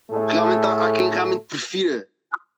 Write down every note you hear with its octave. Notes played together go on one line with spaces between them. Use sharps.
A2 A3 G#4 A4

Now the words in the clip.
realmente há, há quem realmente prefira.